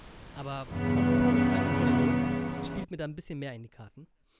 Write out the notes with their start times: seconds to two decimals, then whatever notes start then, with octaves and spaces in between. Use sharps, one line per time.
0.67 E2 G2 C#3 B3